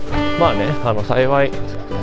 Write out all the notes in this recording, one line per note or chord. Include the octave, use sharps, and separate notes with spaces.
D4